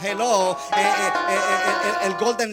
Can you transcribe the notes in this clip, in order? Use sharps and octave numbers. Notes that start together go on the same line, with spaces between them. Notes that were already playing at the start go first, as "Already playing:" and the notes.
Already playing: G3
E3
C#3
G#3 G#4
G4
F#4
G#3
F4
F#3 F#4
F#4
B2 F4
F4
G3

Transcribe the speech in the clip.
Hello, eh, eh, eh, el Golden